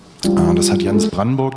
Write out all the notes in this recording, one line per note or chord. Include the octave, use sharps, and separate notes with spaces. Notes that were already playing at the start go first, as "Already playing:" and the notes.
F3 G3
G#3
A3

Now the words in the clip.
Äh, das hat Jens Brandenburg